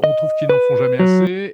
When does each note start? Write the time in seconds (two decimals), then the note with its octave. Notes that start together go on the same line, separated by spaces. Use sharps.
0.04 D#5
0.49 B4
0.99 F#3